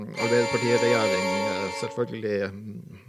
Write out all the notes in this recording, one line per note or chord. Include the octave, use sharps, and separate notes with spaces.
C#4 A4 A#4 C#5 C7 D7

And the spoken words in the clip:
Arbeiderpartiregjering, selvfølgelig